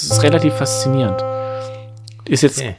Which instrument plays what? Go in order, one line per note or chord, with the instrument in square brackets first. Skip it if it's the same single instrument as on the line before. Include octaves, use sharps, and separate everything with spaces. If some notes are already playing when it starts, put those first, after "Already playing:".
[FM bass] A2 [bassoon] C4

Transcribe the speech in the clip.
Das ist relativ faszinierend. Ist jetzt Okay.